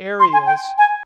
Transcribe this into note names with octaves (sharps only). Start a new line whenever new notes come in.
C6
G#5
G5
G#5